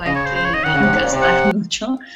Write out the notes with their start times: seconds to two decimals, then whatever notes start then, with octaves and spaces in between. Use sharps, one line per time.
0.06 C#3 D#5
0.15 C#5
0.25 C5
0.35 C5
0.44 C#5
0.54 D#5
0.64 D#3 F#5
0.74 C#3
0.83 C3
0.93 G#2
1.03 A#2
1.12 C3
1.22 F#5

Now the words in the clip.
hay que gastar mucho